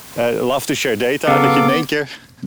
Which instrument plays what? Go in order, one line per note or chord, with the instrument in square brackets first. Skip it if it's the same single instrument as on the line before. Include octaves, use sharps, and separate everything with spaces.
[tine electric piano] C#3 [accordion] F#3 A4 F5 [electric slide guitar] B3 [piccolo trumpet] D6